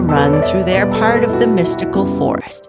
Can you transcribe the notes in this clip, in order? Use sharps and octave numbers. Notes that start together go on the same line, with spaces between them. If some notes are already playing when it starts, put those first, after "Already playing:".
Already playing: E2 B2 G3 B3
A4
B4
C#5
D5
E5
B2 G3 B3 D5
A4
B4
A4
B4
E4
F#4
E4
F#4
E4
F#2 C#3 G3 B3
E4